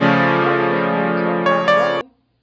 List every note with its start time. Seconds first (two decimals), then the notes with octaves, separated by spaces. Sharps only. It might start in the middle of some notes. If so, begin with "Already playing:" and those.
Already playing: C#3 F3 A3 C#4 D5
1.46 C#5
1.68 D5